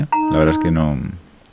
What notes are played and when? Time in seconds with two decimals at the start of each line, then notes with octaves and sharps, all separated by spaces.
0.12 D#4 A#5